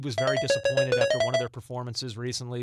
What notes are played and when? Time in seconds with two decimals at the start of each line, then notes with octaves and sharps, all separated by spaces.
0.18 E5
0.27 D#5
0.36 E5
0.50 C#5
0.65 C#5
0.78 C#5
0.92 B4
1.02 C#5
1.10 D#5
1.20 E5
1.34 E5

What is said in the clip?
was very disappointed after one of their performances recently.